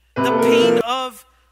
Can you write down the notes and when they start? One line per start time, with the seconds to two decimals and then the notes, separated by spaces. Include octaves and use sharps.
0.16 C3 B4
0.30 A#3 A4
0.38 A#4
0.46 A#3
0.60 F3